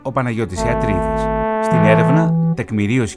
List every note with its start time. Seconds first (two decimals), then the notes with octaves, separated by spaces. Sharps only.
0.58 G#1 A3
1.72 E3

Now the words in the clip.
ο Παναγιώτης Ιατρίδης. Στην έρευνα, τεκμηρίωση